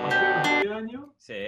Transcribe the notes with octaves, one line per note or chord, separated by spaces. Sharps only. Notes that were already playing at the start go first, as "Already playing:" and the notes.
Already playing: B2 D3
G4
D4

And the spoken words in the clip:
paseo de fin de año sí.